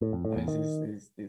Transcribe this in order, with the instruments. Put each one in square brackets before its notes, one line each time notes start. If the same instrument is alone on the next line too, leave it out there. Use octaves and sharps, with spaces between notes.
[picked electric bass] A2
F2
A2
E2
D#3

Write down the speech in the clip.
a veces este,